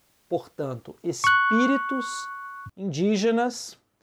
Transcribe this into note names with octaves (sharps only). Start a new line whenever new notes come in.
C#6 F#6